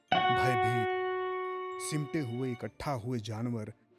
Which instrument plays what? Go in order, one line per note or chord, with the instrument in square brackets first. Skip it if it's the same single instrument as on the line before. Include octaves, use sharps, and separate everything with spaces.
[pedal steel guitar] F#4 F#5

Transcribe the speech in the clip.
भयभीत, सिमटे हुए, इकट्ठा हुए जानवर